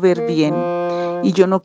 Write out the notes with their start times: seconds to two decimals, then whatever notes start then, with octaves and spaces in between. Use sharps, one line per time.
0.13 A#3
0.41 F3